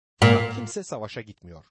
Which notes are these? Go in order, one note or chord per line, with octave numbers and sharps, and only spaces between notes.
A#2